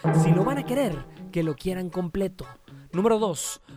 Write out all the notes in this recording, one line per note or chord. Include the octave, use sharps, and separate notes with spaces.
D#3 E3 G4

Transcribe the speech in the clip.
Si lo van a querer, que lo quieran completo. Número 2.